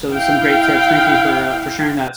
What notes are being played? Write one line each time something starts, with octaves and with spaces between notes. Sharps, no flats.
E4 F5 G5